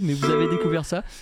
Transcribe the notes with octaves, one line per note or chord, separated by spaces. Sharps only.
B3 F#4 A4 E6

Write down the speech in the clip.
Mais vous avez découvert ça